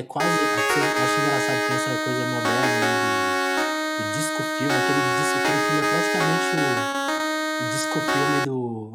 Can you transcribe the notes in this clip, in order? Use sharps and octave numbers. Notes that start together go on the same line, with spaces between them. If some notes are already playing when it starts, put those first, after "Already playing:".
D#4 G#4
G#4 C#5
F#4 A#4
D#4 G#4
D#4 G#4
D#4
C#4 F#4
D#4 G#4
C#4 F#4
D#4
C#4 F#4
D#4 G#4
D#4 G#4
C#4 F#4
C#4 F#4
C#4
C#4
D#4
D#4
C#4 F#4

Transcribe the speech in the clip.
é quase. As pessoas acham engraçado, tem essa coisa moderna, né? Do, do disco filme. Aquele, aquele filme é praticamente o, o disco filme do